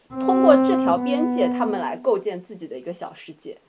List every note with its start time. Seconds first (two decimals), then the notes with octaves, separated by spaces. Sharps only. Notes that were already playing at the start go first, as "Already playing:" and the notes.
0.14 C4
0.95 B3